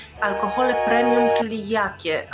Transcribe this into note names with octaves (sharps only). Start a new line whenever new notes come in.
F#4 A#4 D#5 G#5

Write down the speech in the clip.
Alkohole premium, czyli jakie?